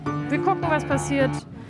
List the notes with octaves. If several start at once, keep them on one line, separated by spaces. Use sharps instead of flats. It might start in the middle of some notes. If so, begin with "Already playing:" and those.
D3 D6
F3
D2
D2
D3